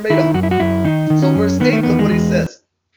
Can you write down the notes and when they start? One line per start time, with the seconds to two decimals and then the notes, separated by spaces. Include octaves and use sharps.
0.10 D#3 E4
0.34 F#2 F#4
0.43 E4
0.51 F#4
0.60 F#2 E4
0.84 D#3 D#4
1.10 D#3
1.22 C#4
1.35 F#2
1.60 D#3 B3
1.73 A3
1.83 E2 B3
1.99 G#3
2.11 E2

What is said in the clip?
made him. So verse eight, look what he says.